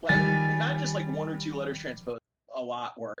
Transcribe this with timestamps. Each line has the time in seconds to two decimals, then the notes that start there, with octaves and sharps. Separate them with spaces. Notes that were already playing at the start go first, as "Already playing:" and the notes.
0.09 D#3 F3 G3 G#5 A6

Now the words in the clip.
Like not just like one or two letters transposed, a lot were.